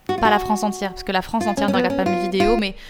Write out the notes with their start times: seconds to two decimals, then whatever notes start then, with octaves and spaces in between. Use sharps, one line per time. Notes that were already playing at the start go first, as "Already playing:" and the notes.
0.09 F#4
0.18 F4
0.25 F#4
1.41 F4
1.57 C#4
1.68 C#4
1.74 B3
1.90 C#4
2.06 F4
2.40 F4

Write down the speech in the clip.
pas la France entière, parce que la France entière ne regarde pas mes vidéos, mais